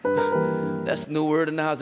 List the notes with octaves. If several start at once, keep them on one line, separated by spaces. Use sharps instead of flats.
G2 B4
A#4
E3 G3 A#3 B4
G2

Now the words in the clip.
That's new word in the house.